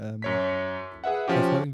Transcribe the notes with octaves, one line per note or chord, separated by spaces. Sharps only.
F#2 C#5 B6
G#4 B4 E5 F#5
F3 C#4 F#4 G4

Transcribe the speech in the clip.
ähm, verfolgen,